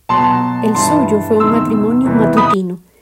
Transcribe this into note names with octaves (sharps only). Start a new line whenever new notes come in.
B2 F#3 A5 C6
G2 E3 G3 A5 C6
E2 C3 D#3 F#3 C6 E6
E2 C3 E3 G3
B5 D#6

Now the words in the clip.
El suyo fue un matrimonio matutino.